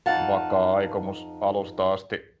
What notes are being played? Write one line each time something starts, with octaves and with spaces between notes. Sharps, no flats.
F2 D#4 F5 F#5 A5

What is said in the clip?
vakaa aikomus alusta asti,